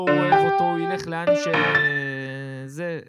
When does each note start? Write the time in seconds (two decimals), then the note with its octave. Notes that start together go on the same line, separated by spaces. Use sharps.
0.07 D3
0.32 G4
1.27 D4
1.54 A#1
1.75 A6